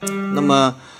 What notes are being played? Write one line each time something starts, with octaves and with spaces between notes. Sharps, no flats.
G3